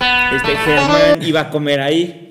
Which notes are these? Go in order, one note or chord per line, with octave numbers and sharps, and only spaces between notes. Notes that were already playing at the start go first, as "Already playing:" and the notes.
B3
A3
A3
B3
C#4
D4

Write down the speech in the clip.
Este Germán iba a comer ahí.